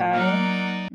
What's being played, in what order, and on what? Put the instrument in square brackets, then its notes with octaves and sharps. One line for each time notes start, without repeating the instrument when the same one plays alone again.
[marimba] F#3 F6 [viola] A#3 F#5 [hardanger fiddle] D#4 D5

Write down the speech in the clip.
Ok.